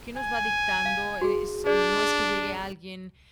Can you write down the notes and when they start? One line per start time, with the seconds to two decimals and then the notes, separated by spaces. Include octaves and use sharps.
0.17 G#5
0.85 F5
1.22 F#4 G#4
1.66 D4 G#4 D5